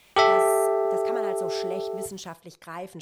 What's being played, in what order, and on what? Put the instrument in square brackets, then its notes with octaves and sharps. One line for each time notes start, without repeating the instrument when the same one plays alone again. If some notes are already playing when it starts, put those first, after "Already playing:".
[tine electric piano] G4 A4 E5